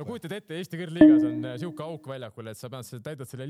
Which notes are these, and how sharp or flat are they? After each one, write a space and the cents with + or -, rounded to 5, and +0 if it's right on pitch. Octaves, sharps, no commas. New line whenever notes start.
D#4 -30